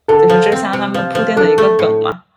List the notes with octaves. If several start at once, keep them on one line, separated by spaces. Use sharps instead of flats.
D3 A4
F3
C4
C3
F3
F3
D4 A4
A3
A2